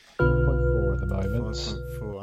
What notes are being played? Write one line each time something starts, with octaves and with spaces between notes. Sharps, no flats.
B1 B2 D3 F4 B4 F6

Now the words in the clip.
5.4 at the moment. 5.4.